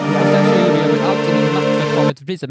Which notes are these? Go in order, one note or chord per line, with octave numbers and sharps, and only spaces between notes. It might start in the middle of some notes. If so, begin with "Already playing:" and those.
Already playing: D3 G3 A#3 D4 A#4 D5 D#5
A4
D3 A3 D4 A#4
C5
C5
A4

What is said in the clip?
Ja. Och sen så gjorde jag allt i min makt för att ta mig till priset,